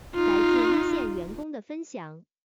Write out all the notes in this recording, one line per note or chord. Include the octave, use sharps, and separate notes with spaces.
D#4 F4